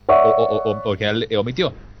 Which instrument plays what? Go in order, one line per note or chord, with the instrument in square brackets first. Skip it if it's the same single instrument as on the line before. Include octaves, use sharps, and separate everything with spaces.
[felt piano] C#5 D5 E5 F#5 C#6